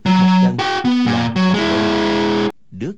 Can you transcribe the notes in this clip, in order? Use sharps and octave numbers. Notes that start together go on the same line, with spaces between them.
F#3
F#4 G5
B3
A#2
F#3
G#3 E4